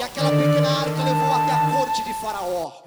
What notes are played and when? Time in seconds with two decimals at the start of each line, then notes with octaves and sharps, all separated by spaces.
0.17 D3 D#3 D5
0.98 A5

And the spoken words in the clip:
e aquela pequena arca levou até a corte de Faraó.